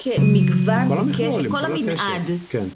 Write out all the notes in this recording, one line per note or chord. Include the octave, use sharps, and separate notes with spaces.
C#3 F#3 D#7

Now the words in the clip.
מגוון וקשת, כל המנעד כן.